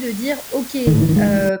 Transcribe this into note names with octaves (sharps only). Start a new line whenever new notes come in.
D#3
A2
E3
D#3
G#3